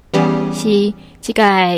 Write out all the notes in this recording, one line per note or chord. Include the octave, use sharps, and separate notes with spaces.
E3 G3 B3 C#4 G4 G#4